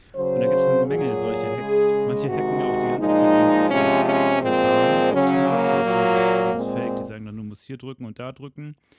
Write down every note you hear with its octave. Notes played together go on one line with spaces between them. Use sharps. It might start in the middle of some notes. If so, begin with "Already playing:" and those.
C#3 F#3 C5
A#2 F#3 G#4
C#3 G#3
C3 D#3 G#3 F#4
A#2 F3 G#3 D#4
C3 F3 G#3 C#4
C#4
A#2 F3 G#3 C4
C#3 F#3 C#4
A#3
A#2 F#3
A#2 G#3 C4